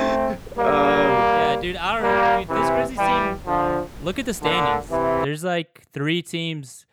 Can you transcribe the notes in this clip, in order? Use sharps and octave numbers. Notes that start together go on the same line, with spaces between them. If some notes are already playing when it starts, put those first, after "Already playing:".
Already playing: A3 C4
G3 A#3
G3 A#3
C3 E3
E3 G3
D3 F3
A#2 D3
C3 E3